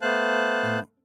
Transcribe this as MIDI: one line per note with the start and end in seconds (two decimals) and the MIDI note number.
0.02 0.79 57
0.02 0.79 59
0.02 0.79 72
0.02 0.79 77
0.02 0.79 81
0.02 0.79 90